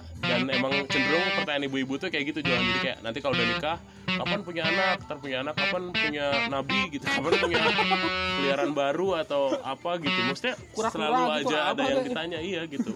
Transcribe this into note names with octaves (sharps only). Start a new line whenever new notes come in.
F3
F#3
G3
G3
G3
F3
F#3
F3
F#3
F3
G3
G3
A3
A#3
C4
C#4
G3
A#3
A3
G#3
G3
F#3
F#3